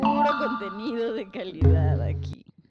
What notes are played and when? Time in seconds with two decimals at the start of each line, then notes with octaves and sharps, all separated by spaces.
0.03 A3 A5
0.29 D6 F6
1.61 F2 C#3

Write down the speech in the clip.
Puro contenido de calidad aquí.